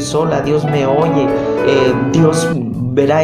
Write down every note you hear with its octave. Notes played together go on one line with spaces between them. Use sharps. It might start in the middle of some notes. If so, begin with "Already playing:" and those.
Already playing: D4 D5
E3
B3
B3
E3
F#5
A2 E4 E5
A3
C#4 D4 C#5
D4
A3 A4
D4
F#3 B4
A2
C#3
C#3
E3
B3